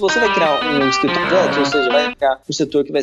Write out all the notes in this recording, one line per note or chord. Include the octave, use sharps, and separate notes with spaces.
D#4
G3
D#5
B3
G4
F3
C2
C#3
F5
B3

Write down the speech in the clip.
você vai criar um escritório de projetos, ou seja, vai criar um setor que vai